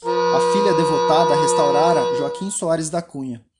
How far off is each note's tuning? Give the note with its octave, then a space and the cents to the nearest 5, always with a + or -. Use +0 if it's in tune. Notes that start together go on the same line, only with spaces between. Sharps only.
F3 +15 B4 -35